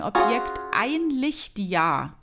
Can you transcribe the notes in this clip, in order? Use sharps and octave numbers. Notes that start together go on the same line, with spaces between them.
C#4 F4 F#4 G#4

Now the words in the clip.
Objekt ein Lichtjahr